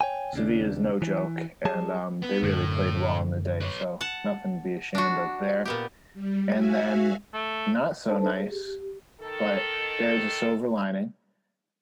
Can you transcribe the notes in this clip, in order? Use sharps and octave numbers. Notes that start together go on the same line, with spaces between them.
C#5 G5 G#5
D#2 C#3 D4
E3
F#3 G3 G#4 A5
B3
F#2 A2 D3
B4 C#5
F#5 A5
D4 F#4
A#2 B3 G4
G3
F#4 E5 F5 G#5
A3
D4 D#4 A4 B4 C5 A5
G#4
G4
D#3 A4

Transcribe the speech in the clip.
Sevilla is no joke, and um, they really played well on the day, so nothing to be ashamed of there. And then, not so nice, but there's a silver lining.